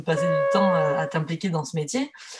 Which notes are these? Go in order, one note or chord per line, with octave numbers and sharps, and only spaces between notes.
C#5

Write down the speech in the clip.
passer du temps à, t'impliquer dans ce métier.